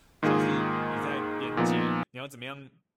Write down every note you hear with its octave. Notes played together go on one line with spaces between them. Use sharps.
G#2 D#3 A#3 F4 G#4
A#2 F3 B3 D#4